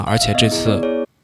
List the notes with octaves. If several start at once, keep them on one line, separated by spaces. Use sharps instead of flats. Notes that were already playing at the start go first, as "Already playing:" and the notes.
F5
E5
B3 D#5
E4 G#4
B3 D5
E4 G#4 C#5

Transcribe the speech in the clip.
而且这次